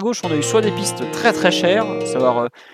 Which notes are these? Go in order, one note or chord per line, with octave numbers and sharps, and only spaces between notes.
A#2
C4
F3
C4
D#3
G#3
F#3
A#2
A#3
A#3
F4